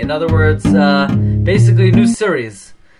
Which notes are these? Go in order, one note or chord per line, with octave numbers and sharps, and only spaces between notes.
C#4
G1
G3 D4
C#2 G#2
A#2
A#3